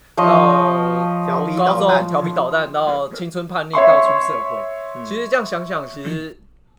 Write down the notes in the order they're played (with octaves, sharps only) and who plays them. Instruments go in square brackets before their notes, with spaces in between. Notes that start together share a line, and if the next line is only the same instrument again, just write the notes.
[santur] F3 C#5 D#5
[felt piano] C#5 E5 C6 C#6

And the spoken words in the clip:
到高中调皮捣蛋，到青春叛逆，到出社会。其实这样想想，其实